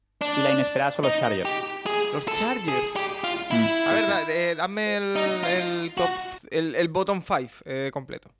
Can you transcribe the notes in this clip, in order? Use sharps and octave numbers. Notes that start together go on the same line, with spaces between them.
D4
D#4
G4
G#4
A4
G#4
G4
F4
E4
D#4
F4
F#4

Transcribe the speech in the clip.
Y la inesperada son los Chargers. Los Chargers. Mm, a ver, eh, dame el, top, el, bottom 5 completo.